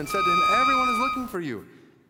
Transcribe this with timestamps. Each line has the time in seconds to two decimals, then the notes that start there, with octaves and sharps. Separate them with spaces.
0.11 D#6 D7